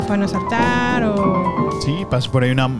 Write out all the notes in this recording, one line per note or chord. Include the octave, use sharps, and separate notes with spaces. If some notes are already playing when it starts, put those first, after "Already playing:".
Already playing: A#1 A#2 G3 G5
E2 B2 G3
C6
B5
F#1 E2 C3 F3 A#5
F1 E2 C3 D#3 G3
C6
E2 C3 F3 C#6
C6
B5
A1 G2 D3 G3 C6
C#6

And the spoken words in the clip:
fueran a asaltar o... Sí, pasa por ahí una